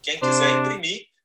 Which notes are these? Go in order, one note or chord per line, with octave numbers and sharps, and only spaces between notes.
C3 D4 C5